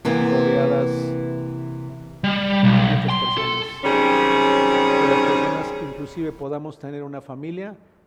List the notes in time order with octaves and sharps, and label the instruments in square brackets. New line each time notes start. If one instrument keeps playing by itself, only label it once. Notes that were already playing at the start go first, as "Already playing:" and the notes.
[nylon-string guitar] C3 E3 A#3 B3
[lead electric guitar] G3
B1
C6
A4
[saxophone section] C3 D#3 F#3 G3 C#4 G#4